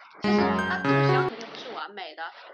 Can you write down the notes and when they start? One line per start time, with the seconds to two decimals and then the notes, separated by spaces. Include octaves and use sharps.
0.24 G#3
0.38 F#2
0.59 G6
0.84 C#3
1.09 F#4